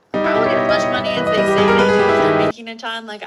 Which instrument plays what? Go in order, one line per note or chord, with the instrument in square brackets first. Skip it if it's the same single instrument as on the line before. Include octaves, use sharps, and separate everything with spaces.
[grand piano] G3 D#4
E4
B2 G4
C#5
B2 D#5
D#5
G3
C#5
G2 E5
D#5
E3 B4
D#5
G3 D#5
G4
G2 G#4
A#4
G#3 B4
G#4
G2 G4
E4
D#3 D#4